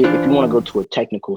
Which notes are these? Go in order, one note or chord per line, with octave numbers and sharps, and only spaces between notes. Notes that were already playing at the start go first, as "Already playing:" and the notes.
E3 F3 D4 F4 C5